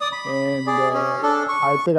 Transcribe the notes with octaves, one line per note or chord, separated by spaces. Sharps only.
D5 D#6
B5
G#4 D5
C#4
D4 A4
C#6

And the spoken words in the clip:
And uh, I think